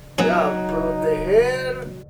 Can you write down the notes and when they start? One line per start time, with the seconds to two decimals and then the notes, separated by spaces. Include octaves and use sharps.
0.18 F#3 B3 C#4 D#4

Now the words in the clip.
ya, proteger